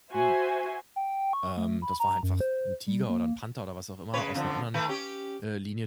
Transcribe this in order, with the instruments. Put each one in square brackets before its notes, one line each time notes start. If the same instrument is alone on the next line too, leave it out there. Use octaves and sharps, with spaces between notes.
[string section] F#4 C5 E5 G#5
[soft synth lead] G5
C#6
A3
B5
A#5
F#2
C5
G3
A#3
[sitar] C#3 B4 C#5
F2 D3 F3
D#3 A3 B4
C#4 G4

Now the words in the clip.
Hm. Ähm, das war einfach ein Tiger oder ein Panther oder was auch immer aus einer anderen äh, Linie.